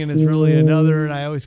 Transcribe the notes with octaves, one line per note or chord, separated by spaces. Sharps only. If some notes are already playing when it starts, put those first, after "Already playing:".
D#3